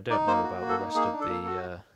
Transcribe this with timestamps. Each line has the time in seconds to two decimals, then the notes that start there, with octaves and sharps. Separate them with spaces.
0.10 D#4 D5
0.27 A#3 C5
0.44 F#4
0.61 A#3
0.69 A4
0.79 D#4
0.94 A#3 G#4
1.12 D4
1.21 A4
1.28 A#3
1.46 F#4